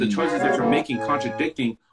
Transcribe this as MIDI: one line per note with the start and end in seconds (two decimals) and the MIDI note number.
0.18 0.37 65
0.18 0.37 71
0.18 0.37 75
0.18 0.37 77
0.18 0.37 80
0.38 0.55 55
0.38 0.55 56
0.38 0.55 59
0.38 0.55 66
0.38 0.55 73
0.38 0.55 77
0.56 0.80 50
0.56 0.80 52
0.56 0.80 55
0.56 0.80 58
0.91 1.43 45
0.91 1.43 80